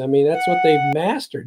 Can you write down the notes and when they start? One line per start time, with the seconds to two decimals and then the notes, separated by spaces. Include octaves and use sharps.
0.34 F#5